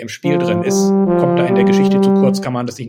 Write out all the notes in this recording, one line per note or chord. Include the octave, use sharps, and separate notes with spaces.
F3
G3
F3
G3
G3